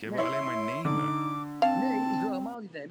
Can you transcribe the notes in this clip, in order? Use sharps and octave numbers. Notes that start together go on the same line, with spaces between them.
E4 C#5 C6
D3 D#4 D6
C4 F5 A5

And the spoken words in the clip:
Jij wil alleen maar nemen. Nee, ik wil helemaal niet nemen.